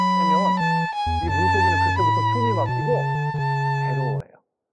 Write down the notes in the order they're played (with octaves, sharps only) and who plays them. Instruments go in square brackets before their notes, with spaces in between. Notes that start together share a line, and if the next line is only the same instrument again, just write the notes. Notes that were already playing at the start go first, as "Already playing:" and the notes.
Already playing: [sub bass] F#3 [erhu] B5
[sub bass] E3 [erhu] A5
[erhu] G#5
[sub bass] E2
E2
[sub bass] F#2 [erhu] A5
[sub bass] A2 [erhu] B5
[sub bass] B2 [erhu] A5
[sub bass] D3
C#3
D3
D3
[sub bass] C#3 [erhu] A5